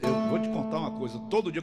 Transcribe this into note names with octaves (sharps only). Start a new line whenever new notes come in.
A3 A4